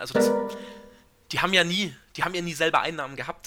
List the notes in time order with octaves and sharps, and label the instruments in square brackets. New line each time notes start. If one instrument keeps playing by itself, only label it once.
[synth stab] G3 G#3 B3 A#4 B4 D5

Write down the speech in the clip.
Also das, die haben ja nie, die haben ja nie selber Einnahmen gehabt.